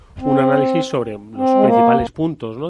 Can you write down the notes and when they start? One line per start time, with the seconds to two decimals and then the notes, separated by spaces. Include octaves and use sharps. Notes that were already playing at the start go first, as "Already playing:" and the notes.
0.20 C4
1.36 C4
1.55 G#3
1.65 A#3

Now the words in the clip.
un análisis sobre los principales puntos ¿no?